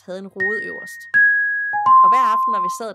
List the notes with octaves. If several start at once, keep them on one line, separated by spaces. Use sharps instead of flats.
A#6
G#6
G#5
C6